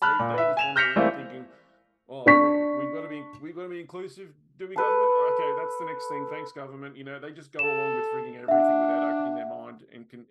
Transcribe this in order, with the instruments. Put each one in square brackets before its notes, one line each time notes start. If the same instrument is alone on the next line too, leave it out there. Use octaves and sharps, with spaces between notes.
[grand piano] A5 B5 F6 F#6
A#2
B4 E5
G#5 E7 F7
F6 G6 A#6 B6 C#7 F7
E3 G3 A3 A#3 C4 E4
[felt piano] D4 C#6 B6
[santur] A4 B4 A5
[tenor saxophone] A4 [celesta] E7
[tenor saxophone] D4 [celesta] E5 F#5